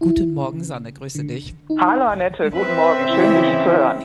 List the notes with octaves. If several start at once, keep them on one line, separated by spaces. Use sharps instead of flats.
E4
C#3
D3
D#4
C4 B4 E5
C#3 E3 E4